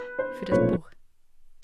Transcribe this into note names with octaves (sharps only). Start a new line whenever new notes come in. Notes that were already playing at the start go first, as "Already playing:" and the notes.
Already playing: B4
C5
B1 A#2 F3 A3 C#4 B4 C#5